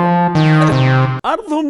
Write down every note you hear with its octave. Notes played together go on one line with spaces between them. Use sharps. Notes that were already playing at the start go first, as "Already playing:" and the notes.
Already playing: F3
D#3
C3